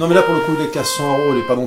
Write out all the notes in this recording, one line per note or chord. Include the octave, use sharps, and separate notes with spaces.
A#4
C5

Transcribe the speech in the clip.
Non mais là pour le coup il est qu'à 100 euros, il est pas non